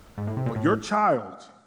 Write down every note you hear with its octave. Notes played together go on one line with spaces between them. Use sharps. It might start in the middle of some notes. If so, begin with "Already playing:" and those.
G#2
A2
C3
A#2
A2